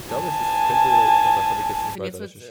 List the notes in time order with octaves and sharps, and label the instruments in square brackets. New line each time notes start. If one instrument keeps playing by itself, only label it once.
[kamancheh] G#5 A5